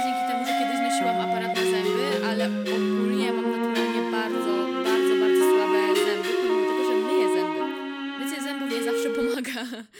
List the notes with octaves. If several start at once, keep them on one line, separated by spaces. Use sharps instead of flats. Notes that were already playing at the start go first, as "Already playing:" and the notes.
Already playing: C4 F#5
C#4 F5
F#3
F#3 F#4
G#4
G#3 C5
C5
G#3 F#4
A#3
F4
C4
C#4 F#4
D#4
F4 G#4
F#4
D#4
D#4
C#4
A#4